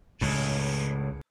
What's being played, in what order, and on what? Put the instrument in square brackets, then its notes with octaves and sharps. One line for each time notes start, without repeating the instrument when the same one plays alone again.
[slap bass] C#2 A2